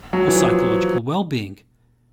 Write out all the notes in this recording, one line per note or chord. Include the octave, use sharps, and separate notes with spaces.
F#3
E3
F3